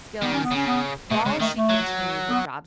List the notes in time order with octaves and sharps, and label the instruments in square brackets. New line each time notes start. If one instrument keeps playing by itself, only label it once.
[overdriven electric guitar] D#3 [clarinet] B3
[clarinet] C#4
B3
[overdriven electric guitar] C#3 [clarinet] C#4
[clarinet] B3
[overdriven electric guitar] B2 [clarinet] A3
[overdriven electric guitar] C#3 [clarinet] G#3
[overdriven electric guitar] D#3 [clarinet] A3
[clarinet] A3
[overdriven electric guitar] F#3
[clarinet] B3